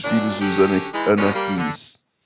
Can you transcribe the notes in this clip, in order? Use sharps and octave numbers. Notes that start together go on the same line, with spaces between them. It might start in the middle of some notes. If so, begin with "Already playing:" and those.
F#2 A#2 F#3 D4
D3 C#4 F#4 G4
E3 G#3 D#4
B2 D#3 G3 G#3 B3 C#4
G3 A#3
D3